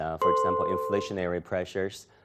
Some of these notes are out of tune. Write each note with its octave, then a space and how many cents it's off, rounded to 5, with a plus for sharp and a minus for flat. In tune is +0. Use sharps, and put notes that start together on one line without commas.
A4 +0 C5 -30 C6 +0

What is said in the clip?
Uh, for example, inflationary pressures,